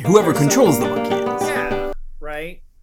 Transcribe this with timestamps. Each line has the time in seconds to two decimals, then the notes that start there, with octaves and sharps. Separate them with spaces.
0.04 A#3
0.20 D4 G4
0.35 A#3
0.50 D4 G4
0.66 A#3
0.81 D4 G4
0.96 A#3
1.10 D4 G4
1.26 B3
1.41 D4 G4
1.56 B3
1.71 D4 G4